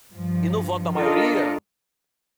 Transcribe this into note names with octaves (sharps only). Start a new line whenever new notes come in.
G2 F3
D4 F4 A4 A#4 D#5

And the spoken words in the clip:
e no voto da maioria,